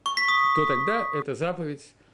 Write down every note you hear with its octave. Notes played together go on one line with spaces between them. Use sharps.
C#6
B6
D#6